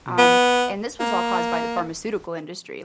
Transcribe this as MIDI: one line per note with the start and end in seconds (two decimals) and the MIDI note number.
0.18 0.68 59
1.00 1.85 58